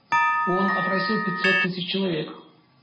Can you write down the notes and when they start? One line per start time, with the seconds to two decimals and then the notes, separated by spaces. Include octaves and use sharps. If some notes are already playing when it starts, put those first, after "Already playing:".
0.12 A#5 D#6 A6 D7
0.68 A#6
1.44 G#6 A6 C#7 E7 F7 G7